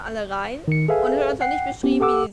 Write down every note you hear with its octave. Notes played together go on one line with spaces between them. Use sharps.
D#3 C#7
G#4 A4 B4 E5 F5 G#5
F#5 G5 C7
B3 C#4 G4
G4 A4 F#5 D6 E6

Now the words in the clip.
alle rein und es wird uns noch nicht beschrieben, wie die